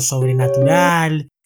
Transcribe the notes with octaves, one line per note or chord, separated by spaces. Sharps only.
G4
C#5
C#4